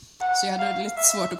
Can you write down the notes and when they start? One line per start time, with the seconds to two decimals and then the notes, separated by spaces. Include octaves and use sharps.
0.21 F#5
0.59 F5
0.97 E5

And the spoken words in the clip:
Så jag hade lite svårt att